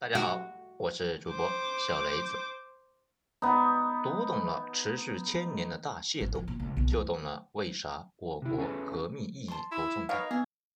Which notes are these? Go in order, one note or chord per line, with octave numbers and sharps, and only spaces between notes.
F#4
C5 D6
B3 D#4
G#1
F3
A#2
C#2
B1
E2
C3 E4
C#4 G#4 A4 B4
A5 C6
E4
B2 D#4 A#4 C#5 F5
B3 G#4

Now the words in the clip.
大家好，我是主播小雷子。读懂了持续千年的大械斗，就懂了为啥我国革命意义多重大。